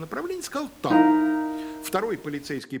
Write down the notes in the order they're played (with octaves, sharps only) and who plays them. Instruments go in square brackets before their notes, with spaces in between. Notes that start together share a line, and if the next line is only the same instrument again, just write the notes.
[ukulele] D#4 E4 A#4 F5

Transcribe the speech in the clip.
направлении, сказал «там». Второй полицейский